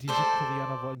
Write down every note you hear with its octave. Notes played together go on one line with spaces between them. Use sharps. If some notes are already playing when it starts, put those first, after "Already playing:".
A4 C5 D5